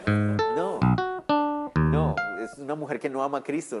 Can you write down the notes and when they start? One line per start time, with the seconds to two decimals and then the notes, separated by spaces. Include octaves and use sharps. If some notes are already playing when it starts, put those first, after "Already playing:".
0.07 G#2
0.39 A4
0.82 B1
0.98 F#4
1.29 D4
1.76 D#2
2.17 F5